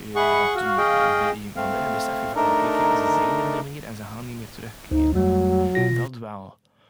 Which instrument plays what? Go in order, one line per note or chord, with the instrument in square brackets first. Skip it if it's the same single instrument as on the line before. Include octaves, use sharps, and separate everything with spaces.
[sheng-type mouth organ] G#4 F#5 C#6 [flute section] D#5 E5 B5
[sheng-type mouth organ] F#4 [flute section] F5 C#6 F6
[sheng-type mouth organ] G#4 D#5 G5
[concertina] A3 C4 F5
A3 D4 D#4 A#4
[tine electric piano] D2 [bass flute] D#4
[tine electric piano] F2 G3 A3 [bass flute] F#3
[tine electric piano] B2 F4 A#6